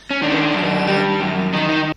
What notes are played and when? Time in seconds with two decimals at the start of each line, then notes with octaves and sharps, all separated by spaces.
0.11 C#4
0.22 D#3 D4
0.54 F#2
0.87 G3
1.20 F#2
1.53 D#3 D#4
1.69 D#4